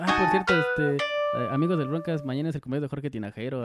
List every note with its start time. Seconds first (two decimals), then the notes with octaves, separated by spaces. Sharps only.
0.07 D#4 F#4 G#5 A5
0.47 B3 B4 F#5 F6
0.99 D5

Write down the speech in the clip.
Ah, por cierto, este, eh, amigos del Broncas, mañana es el cumpleaños de Jorge Tinajero.